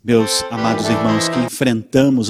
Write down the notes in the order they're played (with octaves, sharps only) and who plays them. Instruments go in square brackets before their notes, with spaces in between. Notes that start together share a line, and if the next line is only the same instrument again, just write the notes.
[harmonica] C4 A4
[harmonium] F#2 A#2 E3 [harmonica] G3 G4 B4
[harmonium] E3 E5 [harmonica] A3 D4 A4
[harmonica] E4 C5 D#5
F3 C4 D#4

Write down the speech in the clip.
meus amados irmãos, que enfrentamos